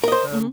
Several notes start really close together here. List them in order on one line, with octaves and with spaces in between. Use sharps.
A#4 D#5 C5